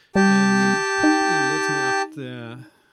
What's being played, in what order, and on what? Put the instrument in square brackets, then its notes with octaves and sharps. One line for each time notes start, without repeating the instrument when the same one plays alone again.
[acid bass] G3 [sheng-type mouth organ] G4 G5 A5
[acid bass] D#4